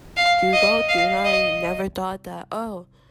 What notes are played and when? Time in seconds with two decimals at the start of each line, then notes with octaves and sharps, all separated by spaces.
0.17 F5
0.53 D#5
0.89 F5
1.25 D#5